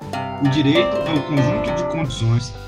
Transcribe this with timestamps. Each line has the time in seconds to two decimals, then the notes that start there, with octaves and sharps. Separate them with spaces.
0.13 C3 F5
0.45 C3
0.75 C4 D5
0.95 C5
1.06 C3
1.16 F4
1.37 F3 D4
1.67 C3